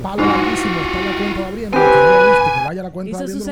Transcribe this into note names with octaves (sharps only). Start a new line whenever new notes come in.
G#2 F4 F#4
C4 G4 B4 G#5